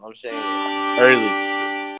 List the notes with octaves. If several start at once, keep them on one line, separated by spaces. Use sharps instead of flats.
D4 G4